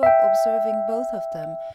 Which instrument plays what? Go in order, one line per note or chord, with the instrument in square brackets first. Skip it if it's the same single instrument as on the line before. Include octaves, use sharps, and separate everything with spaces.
[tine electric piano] E5 G5